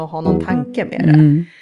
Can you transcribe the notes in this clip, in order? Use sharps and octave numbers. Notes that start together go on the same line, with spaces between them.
E2 F#3
B3